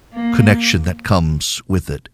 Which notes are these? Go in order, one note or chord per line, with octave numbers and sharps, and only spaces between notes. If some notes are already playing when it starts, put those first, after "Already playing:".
A#3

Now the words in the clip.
connection that comes with it.